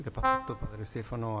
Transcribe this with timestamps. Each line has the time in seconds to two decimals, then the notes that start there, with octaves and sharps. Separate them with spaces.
0.23 C4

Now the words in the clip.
che ha fatto padre Stefano